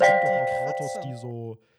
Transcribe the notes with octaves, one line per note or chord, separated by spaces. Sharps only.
C5 D5 F5 G5 B6